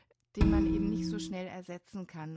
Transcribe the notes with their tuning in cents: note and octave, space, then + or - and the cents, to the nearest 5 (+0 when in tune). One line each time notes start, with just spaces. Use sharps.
F3 +0 E4 -45